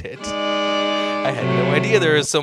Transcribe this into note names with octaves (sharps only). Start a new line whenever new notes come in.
G#3 D#4 D5
C3 F#3 A3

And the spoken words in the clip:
it. I had no idea there were so